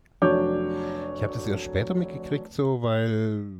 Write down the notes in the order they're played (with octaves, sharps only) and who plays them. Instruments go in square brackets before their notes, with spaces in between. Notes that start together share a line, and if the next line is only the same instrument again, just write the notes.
[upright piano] F1 F#3 D4 C#5 D6 G6